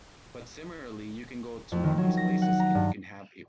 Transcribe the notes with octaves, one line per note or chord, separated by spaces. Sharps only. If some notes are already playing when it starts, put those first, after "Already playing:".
F2
D#3
F#3
A#6
F#5
A#5
G2